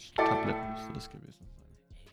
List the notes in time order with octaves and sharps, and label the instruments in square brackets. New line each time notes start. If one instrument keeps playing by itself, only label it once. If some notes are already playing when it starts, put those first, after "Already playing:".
[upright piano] A2 A3 A4 D5
A4